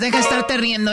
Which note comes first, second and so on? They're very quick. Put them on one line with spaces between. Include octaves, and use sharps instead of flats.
A#4 F5 D#5 C#5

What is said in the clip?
Deja de estarte riendo.